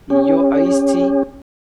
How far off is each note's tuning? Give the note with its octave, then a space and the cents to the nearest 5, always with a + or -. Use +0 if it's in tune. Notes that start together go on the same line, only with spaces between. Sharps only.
C#4 +0 G4 +45